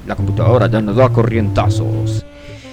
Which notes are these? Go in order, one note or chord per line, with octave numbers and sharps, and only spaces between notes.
G2
A#2
A#2
G2
A2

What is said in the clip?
La computadora ya nos da corrientazos.